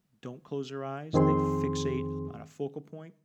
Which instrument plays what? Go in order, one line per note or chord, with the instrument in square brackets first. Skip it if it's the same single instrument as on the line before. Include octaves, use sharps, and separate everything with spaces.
[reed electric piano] F2 D#3 C4 G#4 C6